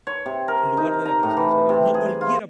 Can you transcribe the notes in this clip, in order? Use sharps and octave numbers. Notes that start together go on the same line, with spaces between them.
C#5
C3
A#4
D#4
A#5
A2
E3
C3
G#4
F4